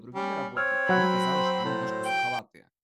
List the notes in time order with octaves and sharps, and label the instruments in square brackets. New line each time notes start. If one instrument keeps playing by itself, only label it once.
[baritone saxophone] G3 [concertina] C#4
[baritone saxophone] C4 [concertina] C#5 [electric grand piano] E6 F6
[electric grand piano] F#3 F#5 F#6 [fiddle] B5
[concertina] C5
[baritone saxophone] A2 [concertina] C5
[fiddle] G5